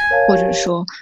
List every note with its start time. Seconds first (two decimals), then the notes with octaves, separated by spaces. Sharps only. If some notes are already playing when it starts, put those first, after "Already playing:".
Already playing: G#5
0.11 A#4 C#5 F5 A5
0.33 G4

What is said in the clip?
或者说